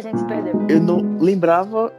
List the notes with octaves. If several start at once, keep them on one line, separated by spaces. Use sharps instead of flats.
A#2
D#4
G#3
G#3
G#3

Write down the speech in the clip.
gente se perdeu. Eu não lembrava